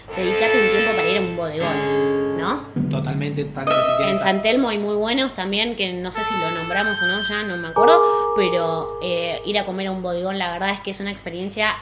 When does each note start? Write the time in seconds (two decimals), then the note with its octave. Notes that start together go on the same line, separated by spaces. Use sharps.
0.10 F2 A4
1.60 D3 G#3 C#4
2.76 D3 F#3 G#3 B3
3.67 D#5 E5
6.16 A4
6.73 G6
7.76 G#4 A#4 G#5 A#5 D6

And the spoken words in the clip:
dedicarte un tiempo para ir a un bodegón, ¿no? Totalmente, totalmente. Si en San Telmo hay muy buenos también, que no sé si lo nombramos o no, ya no me acuerdo, pero eh, ir a comer a un bodegón, la verdad es que es una experiencia